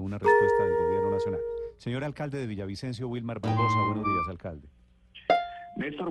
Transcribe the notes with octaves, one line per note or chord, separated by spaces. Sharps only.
G#4 A#4 A#5 A6
A2 D#4 G5
C6
D6
F5